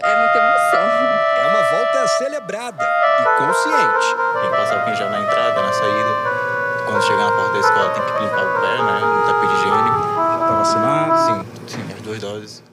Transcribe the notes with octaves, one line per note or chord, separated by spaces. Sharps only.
D#5 F5
D5 E5
D#5 F5
D5 E5
A4 B4
A#4 C5
A4 B4
A#4 C5
A#4 C5
C5 D5
D5 E5
D#5 F5
F5
E5
D#5
D5 E5
C5 D5
B4 C#5
A#4 C5
A4 B4
C#5 D#5
C5 D5
C#5 D#5
B4 C#5
A#4 C5
G#4 A#4
G#4 A#4
G4 A4
G#4
E4
E4
E4